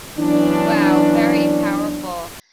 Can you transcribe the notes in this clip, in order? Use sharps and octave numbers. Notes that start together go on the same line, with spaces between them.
E3 F#3 B3 C#4 D4